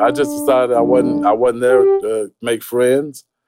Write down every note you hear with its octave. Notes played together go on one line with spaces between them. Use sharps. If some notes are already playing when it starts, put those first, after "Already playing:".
Already playing: D4
F2 D#3 G#3 D4
G4